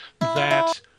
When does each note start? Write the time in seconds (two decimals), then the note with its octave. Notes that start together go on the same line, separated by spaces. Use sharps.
0.21 E4
0.36 F4
0.51 E4